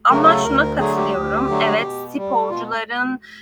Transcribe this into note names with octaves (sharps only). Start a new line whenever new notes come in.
C#3 F#3 A3 A#4
A#4
A4
D2 A#4
A#4
D3 F#3 A3 G#4
G4
D2
D3 F#3 A3
B2
G3
B2 F4